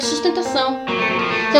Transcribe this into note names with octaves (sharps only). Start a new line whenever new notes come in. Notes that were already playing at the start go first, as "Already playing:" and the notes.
A#3
C4
F#3 A#3
A3 C4
F#3
F3 A#3
A3